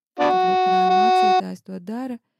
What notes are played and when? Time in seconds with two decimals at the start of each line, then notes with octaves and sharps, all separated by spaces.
0.20 B3 D4 F#4
0.90 F#4